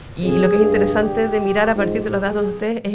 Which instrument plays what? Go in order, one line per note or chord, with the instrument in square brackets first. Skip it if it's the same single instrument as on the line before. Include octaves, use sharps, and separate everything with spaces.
[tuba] F2 [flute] G#4
[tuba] G2
[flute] G4
[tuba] G#2 [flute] F4
[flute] F4
G4
G#4